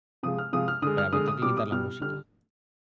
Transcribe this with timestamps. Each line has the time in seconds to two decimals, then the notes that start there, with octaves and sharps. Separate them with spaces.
0.23 C3 F3 G#3 D#6
0.38 F6
0.53 C3 F3 G#3 D#6
0.68 F6
0.82 D3 G#3 D#6
0.98 F6
1.13 D3 G#3 D#6
1.28 D#6
1.42 B2 G3 D6
1.57 D#6
1.72 B2 G3 F6
2.01 D3 G3 F6